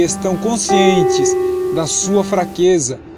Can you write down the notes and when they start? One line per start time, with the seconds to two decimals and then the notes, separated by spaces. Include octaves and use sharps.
0.06 G3
0.69 F#4 G4
2.02 G3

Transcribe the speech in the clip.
estão conscientes da sua fraqueza